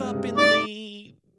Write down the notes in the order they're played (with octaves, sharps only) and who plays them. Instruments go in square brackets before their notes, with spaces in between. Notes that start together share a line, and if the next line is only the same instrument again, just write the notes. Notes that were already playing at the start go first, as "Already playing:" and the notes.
Already playing: [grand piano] G2 G#3
C3
[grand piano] D#4 [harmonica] D5